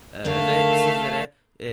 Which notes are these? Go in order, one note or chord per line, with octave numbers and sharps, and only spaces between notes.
D3 D#3 A3 A#3 F5